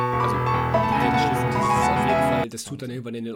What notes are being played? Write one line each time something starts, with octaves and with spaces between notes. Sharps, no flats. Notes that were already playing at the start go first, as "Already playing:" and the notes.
Already playing: B2 A5 C#6
E1 C#6
B5 D6
E1
A5 C#6
E2
A3 B5
A5
C#2 G#5
F#5 A5
C#2 F#5 A5
B2
G#3 B5
C#6
G#5 B5
E2
F#5 A5
E2
E5 G#5
C#3